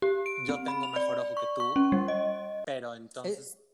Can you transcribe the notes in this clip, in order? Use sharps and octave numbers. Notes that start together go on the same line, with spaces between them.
G4
D7
C4
B5
F7
D5
C#6
C#6
C#4
G3
D#5